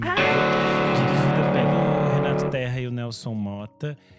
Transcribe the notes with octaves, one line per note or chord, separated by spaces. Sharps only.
D3 F#3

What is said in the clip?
Ai, quero ver. Quero Dirigida ver. pelo Renato Terra e o Nelson Mota.